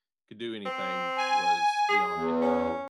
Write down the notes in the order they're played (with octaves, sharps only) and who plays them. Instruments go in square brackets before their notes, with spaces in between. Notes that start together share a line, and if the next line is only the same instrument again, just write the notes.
[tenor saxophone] C4
[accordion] G#5
[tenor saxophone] G#4
[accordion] E2
[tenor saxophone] C#4